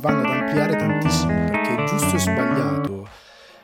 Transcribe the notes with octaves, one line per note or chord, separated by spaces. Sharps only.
A3 C#4
D4
A3
C#4
G#3 D4
D#4
D#3
D4
E2 D4
G#3
A3 D#4
D3 D4
F#2 D4
C#4
A3
C#4
D3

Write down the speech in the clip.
vanno ad ampliare tantissimo, perché il giusto e sbagliato